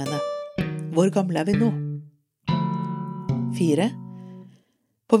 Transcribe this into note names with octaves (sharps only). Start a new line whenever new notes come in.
D5
D#3 F#3
D3
D3 F3 F#3 A3 B5
C3 A#3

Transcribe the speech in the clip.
henne. Hvor gamle er vi nå? Fire. På